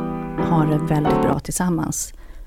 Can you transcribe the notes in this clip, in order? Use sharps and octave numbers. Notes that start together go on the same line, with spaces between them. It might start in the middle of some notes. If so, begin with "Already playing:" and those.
Already playing: E3 G3 B3 G5
E3 G3 B3
D3 F#3 A3 C4 F#5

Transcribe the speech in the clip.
har det väldigt bra tillsammans.